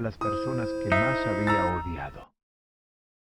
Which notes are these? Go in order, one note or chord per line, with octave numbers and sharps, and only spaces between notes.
E4 C5 D#6
D#4 E5
A#5 E6 A6